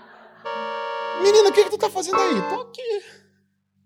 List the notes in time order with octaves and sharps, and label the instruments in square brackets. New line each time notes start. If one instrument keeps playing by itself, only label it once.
[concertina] A#4 C#5 D5
[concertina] D4 C5 A5 [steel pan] A#4 C#6 E6